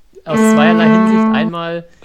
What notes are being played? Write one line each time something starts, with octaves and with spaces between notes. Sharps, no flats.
A3
A3